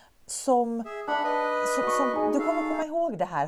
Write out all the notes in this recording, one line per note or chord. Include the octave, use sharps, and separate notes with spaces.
G#4 E5
D4 E5 F#5 B5
B4 D#5
F#4 C#6
D#4 G#4
A4 F5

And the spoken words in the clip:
som, som, som, du kommer komma ihåg det här.